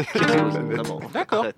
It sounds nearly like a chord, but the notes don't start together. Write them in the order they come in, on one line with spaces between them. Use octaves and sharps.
G#3 D4 A#3 D#3 G3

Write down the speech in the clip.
qui explose. D'accord.